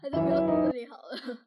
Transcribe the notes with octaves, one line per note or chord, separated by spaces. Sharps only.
F#2 E3 E4
E4
D#4